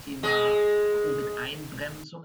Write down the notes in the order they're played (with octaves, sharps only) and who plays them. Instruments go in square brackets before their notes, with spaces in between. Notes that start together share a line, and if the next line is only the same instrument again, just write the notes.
[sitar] G#3 D#5